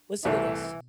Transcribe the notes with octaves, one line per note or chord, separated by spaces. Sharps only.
C2 C3 E3 A3